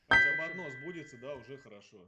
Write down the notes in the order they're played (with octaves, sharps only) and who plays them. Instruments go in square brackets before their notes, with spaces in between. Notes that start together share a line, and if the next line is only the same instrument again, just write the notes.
[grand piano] G6 B6